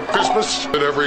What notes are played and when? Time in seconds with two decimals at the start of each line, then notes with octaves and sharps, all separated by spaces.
0.09 D#5
0.14 A#5
0.19 A5
0.25 G5
0.30 F#5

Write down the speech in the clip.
at Christmas. Every